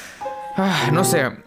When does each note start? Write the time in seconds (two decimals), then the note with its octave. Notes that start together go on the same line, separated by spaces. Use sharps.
0.21 C5 G#5
0.78 B2 A#3 F4 G5 B5 A#6
0.97 F3 A3 G4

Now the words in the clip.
Ah, no sé,